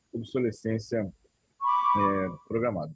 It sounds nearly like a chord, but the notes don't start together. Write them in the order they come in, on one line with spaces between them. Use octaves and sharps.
C#6 B5 D6